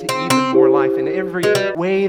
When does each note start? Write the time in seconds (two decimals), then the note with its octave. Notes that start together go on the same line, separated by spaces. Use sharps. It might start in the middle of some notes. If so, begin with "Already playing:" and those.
Already playing: D4 F4 G#4 C#5 F5
0.09 C4
0.30 C4
0.53 E4 G4 C5
1.42 G#3 F#4 B4 D#5
1.55 G3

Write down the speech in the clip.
to even more life. In every way